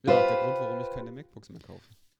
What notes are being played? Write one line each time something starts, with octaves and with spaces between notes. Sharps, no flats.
F4 G4 B4 C5